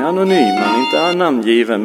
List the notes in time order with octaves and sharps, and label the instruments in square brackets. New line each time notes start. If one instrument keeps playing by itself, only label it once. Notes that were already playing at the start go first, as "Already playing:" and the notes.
Already playing: [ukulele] D#4
[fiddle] F#5
[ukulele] F4
[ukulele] D#4 [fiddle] F5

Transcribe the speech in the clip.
är anonym, han är inte namngiven,